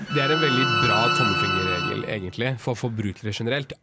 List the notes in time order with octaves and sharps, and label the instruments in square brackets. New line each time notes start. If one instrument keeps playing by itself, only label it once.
[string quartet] D3 F3 E6 F#6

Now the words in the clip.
Det er en veldig bra tommelfingerregel egentlig for forbrukere generelt.